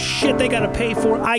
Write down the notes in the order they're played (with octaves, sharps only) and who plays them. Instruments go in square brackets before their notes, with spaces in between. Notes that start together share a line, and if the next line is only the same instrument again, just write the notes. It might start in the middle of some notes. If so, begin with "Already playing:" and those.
Already playing: [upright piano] C2
C3 A3 D4
C2
C3 A3 D4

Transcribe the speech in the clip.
shit they got to pay for. I